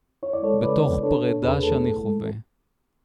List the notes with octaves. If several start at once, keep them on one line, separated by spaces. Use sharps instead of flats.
E4 C#5
D5
G#3 A4 C#5
C#3 B4 D5
B3
D4 A4 C#5
B2
E2 G#4 B4
A3 A4
E4
G#3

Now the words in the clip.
בתוך פרידה שאני חווה,